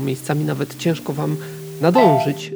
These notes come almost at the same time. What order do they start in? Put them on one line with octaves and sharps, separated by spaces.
A5 E5 F5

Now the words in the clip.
miejscami nawet ciężko wam nadążyć,